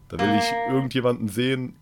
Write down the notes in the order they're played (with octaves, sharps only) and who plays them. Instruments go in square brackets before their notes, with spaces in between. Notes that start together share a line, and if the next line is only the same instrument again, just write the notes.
[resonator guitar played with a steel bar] A#3